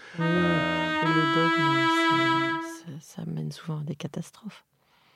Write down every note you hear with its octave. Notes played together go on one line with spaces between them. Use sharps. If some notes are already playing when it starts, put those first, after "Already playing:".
D#4
E4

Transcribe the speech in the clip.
Oui, euh, mais le dogme, ça mène souvent à des catastrophes.